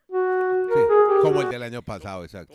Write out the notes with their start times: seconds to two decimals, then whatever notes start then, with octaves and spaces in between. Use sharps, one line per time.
0.12 F#4
0.70 A#4
0.88 G#4
1.09 G4
1.28 F#4